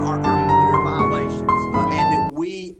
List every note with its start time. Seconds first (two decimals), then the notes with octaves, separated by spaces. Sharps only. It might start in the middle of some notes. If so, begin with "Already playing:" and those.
Already playing: G1 G2 D3
0.24 F#1 F#2 D3 G3 A5
0.49 A#5
0.74 C6
0.99 E2 B2 G#3 C#6
1.49 C6
1.74 G#1 F#2 D#3 G#3 B5
1.98 A5